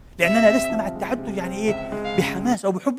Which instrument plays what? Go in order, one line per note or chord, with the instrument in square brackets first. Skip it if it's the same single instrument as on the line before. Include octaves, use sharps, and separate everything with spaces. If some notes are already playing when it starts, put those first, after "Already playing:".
[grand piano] C3 [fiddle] E5
[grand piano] C4
F3
G#3
C3
C4
[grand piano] C#2 [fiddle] E5
[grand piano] G#3
[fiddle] F5
[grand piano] C#3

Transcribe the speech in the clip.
لأننا لسنا مع التعدد يعني إيه؟ بحماس أو بحب.